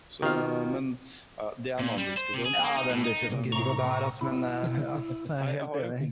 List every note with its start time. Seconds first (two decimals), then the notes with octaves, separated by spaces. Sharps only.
0.22 B2 D#3 F4 F5
1.79 A#2
1.98 G3
2.17 C5
2.34 C3
2.45 G#4
2.64 A#3
2.77 D#4
2.90 A2
3.04 D#4
3.52 A2 C3 A#5 C#6
4.21 E4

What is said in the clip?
Så, men ja, det er en annen diskusjon. Ja, den diskusjonen gidder vi ikke å ta her, altså, men eh, ja, jeg Nei, er jeg har en enig.